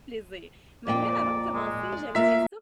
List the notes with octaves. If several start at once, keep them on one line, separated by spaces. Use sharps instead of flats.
F2 A#2 D5 G5
G#3
D5
A#3 F4 A#4 E5 B6